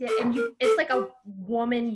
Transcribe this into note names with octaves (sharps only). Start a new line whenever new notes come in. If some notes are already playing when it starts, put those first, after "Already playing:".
A4
A#4
A4
G4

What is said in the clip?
that and you it's like a woman